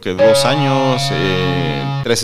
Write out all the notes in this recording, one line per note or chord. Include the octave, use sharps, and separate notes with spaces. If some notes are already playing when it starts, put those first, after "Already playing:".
C#3 C#5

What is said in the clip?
que dos años, tres